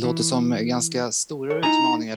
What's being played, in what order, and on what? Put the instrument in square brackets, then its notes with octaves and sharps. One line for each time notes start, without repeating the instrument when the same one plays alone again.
[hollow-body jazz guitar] E3
A4 C#5
[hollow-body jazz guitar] D#4 E4 G#5 [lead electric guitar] A#5